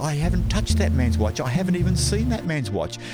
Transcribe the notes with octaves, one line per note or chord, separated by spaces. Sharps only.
F#1 B1 A2
E2 A3
F#3
D2 B2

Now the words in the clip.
I haven't touched that man's watch. I haven't even seen that man's watch.